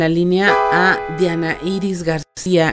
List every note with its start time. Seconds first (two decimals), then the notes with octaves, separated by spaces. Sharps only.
0.47 G#4 B4 E5 G5 B5 D6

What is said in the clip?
la línea a Diana Iris García.